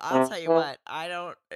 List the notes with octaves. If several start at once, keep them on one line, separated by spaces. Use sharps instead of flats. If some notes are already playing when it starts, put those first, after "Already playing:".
C3
E3